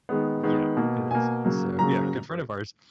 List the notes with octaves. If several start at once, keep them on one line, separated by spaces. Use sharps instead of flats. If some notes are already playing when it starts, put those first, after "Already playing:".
D#3 G#3 B3
D#3 G#3 B3
B2 A#3
B2 A#3 G#5
C#3 F#3 A#3
C#3 F#3 A#3 A#5